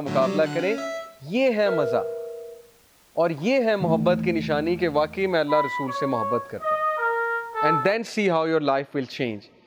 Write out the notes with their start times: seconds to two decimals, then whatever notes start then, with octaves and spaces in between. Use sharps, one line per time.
0.06 A2 D3 F#3
0.21 F#3 G3
0.43 D3 F#6
0.59 C#4
0.78 E5
1.66 A#4 B4 E5
3.80 E1 D#3 E3 A3
5.48 B5
5.88 C#5
6.60 D#5
6.96 A#4
7.52 A4